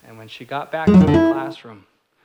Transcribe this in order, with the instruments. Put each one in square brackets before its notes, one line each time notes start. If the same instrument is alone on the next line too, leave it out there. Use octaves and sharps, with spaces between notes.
[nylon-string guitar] G#3
F#3
D#3
D3
E4